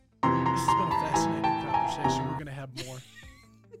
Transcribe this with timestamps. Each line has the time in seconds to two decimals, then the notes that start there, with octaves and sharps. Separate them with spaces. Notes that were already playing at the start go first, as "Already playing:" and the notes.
0.23 F2 C3 E3 A#5 C6
0.46 A#5 C6
0.68 A#5 C6
0.91 A5 B5
1.14 A2 E3 G#5 A#5
1.44 G5 A5
1.69 A5
1.74 G#5 A#5
2.04 E2 C3 E3 G#5 A#5